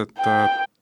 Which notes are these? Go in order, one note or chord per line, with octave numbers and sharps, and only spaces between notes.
G5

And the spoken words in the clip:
et äh,